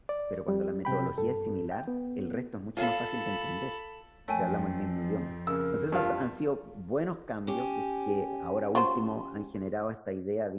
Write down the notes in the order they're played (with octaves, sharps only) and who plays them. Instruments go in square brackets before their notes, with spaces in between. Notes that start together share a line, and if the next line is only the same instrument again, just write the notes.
[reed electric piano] D5
G3
F#2 C3 G5 B5
G2 A4
G5
B3
[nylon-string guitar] F4 F5 [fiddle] A4 B5
[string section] F2 [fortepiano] A3 [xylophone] C#5 G5 G#5
[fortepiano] C#3 E6 [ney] A#4
[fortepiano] G2 F3 F4
[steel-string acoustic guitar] C#4 G4
[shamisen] F#3 F4 C5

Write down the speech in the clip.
pero cuando la metodología es similar, el resto es mucho más fácil de entender, que hablamos el mismo idioma. Entonces esos han sido buenos cambios que, que ahora último han generado esta idea de